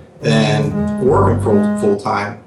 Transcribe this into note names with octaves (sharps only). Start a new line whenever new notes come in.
D3
G#3
G1
G#3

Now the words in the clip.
and working full full time.